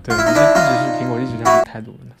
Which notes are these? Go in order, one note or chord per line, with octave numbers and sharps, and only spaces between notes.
F4
E4
D#4
D4 E4
D#4 F4
E4 F#4